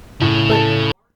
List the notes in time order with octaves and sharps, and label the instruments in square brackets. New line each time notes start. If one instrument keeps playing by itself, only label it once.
[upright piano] A2 [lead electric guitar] C#3
[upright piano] A4